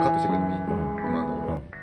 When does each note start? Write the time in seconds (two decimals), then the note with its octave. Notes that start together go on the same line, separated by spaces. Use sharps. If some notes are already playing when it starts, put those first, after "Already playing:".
Already playing: E3
0.29 F#2
0.67 G#3
1.04 B3